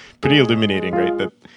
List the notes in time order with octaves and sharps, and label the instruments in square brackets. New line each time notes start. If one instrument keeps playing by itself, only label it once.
[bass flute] G#3 [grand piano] G#4
[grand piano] F4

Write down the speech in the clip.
pretty illuminating, right? That